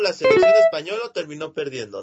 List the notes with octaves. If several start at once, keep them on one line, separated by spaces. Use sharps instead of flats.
C5
A4
F#4
E5